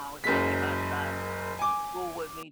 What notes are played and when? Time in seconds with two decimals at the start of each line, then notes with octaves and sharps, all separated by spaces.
0.24 F#1 F#2 G#3 B6
1.59 G#5 D6